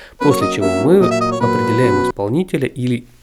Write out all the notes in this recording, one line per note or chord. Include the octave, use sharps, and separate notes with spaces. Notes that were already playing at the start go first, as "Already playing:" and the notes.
F#3 A#3 C#4 B4
C#5
D#5
F#3 A#3 C#4 E5
A#2 F#3 A#3 D#5
E5
D#5
C#5
A#2 F#3 A#3 B4
B2 F#3 C#4 F#4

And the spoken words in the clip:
После чего мы определяем исполнителя или